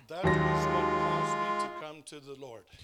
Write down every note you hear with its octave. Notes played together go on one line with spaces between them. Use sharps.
D#2 F#3 G#3 F4 A#6